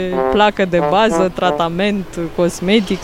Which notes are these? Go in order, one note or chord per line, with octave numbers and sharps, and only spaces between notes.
C3
D3
E3
D3